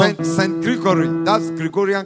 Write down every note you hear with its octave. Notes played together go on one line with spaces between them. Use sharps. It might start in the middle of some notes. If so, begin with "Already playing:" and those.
E3
E3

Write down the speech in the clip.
Saint, Saint Gregory, that's Gregorian